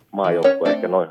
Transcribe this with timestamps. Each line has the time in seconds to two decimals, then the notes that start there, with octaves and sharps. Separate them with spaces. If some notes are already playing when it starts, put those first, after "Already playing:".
0.24 E3
0.44 C#4 C#5
0.65 A3 C4 D4 D5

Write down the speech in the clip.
maajoukko ehkä noin